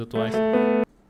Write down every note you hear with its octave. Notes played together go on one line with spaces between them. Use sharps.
A3
A3
B3